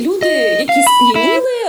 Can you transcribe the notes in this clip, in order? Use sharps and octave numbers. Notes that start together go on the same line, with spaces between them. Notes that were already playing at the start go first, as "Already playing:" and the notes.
D#5
F5
B5
E4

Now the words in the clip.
люди, які сп'яніли,